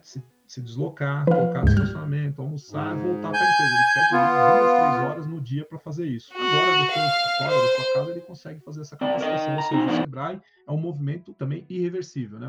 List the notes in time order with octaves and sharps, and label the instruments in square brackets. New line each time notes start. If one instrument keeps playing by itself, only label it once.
[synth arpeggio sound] F3 [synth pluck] B4 F5
[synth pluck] C#2 G6 [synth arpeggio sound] G#2
[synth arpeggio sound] G3 [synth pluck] F6
[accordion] G#2
G#5 G6
B3 F4
[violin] F#4
F5
C5
[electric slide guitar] C4 D5
A#4 D#5
A#5
C4 D#4
E3 B3 C4 D4 D#4 C5